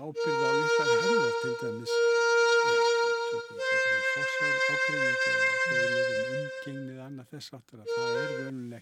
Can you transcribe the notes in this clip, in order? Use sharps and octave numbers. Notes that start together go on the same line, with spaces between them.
A#4
A#4
C5
A#4
C5